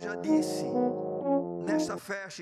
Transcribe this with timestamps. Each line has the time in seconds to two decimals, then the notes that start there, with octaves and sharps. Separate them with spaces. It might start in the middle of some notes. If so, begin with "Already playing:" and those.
Already playing: F2
0.25 G#2 D#3 F#3 D#4
0.73 B3
1.21 F2 F3 C#4
1.68 D#4